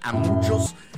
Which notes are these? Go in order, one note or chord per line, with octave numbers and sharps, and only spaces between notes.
F#2 A2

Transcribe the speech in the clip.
a muchos